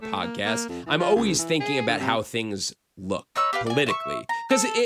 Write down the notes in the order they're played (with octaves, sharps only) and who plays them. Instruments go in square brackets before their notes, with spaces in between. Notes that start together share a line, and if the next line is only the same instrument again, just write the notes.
[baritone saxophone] A3
A#3
A#3
F2
E3
F3
C#2
E3
G#4
D3
C3
[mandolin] D#4 B4 C#5 E6
G4 B4 F5
D5 G#5
E5 C6 C#6
A#5
A4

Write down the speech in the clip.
podcast, I'm always thinking about how things look politically because